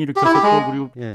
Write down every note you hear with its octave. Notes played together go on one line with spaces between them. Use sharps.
G4
E4
G4
G#3